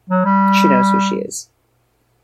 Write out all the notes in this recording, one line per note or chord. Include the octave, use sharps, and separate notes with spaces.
F#3
G3